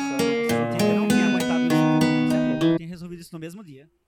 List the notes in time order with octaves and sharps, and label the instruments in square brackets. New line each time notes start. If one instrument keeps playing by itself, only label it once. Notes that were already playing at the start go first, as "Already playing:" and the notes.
Already playing: [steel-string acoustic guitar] C#4
A#3
A#2
G#3
B3
B3
[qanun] D#3 [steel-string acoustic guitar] B3
[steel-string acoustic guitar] B3
D#4
[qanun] E3